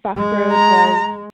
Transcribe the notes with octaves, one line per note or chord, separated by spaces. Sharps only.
G#3
A#5